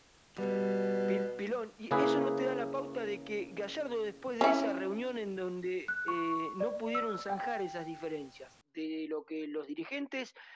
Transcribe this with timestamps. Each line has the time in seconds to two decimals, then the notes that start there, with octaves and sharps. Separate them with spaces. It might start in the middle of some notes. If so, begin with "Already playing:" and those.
0.38 B2 G3
1.91 C#3 A#3 E4 G#4 B4
4.41 C#4 E4
5.88 F#6
6.08 C#6
6.60 D5
6.95 E6
7.29 G5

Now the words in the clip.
Si... Sí. Pilón, y eso no te da la pauta de que Gallardo después de esa reunión en donde eh, no pudieron zanjar esas diferencias de lo que los dirigentes